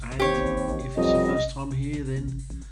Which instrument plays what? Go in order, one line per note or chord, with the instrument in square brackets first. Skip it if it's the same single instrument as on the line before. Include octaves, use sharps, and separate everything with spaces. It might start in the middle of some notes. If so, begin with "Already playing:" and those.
[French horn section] D#2 C4 [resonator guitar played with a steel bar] G4 C#5
[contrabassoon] F2 [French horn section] B2 F#3 G3 [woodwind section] D#5